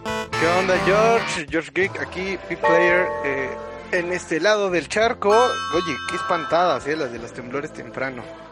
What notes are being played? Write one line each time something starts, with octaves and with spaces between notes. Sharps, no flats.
A3 B4
A#2 A4 E6
B2 D#3
E2 G3
D2 D#3
A#4 D5 A5 C#6 A#6
C#6 E6 G6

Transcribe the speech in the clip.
¿Qué onda, George? George Geek, aquí, P-Player, eh, en este lado del charco. Oye, qué espantadas, eh, las de los temblores temprano.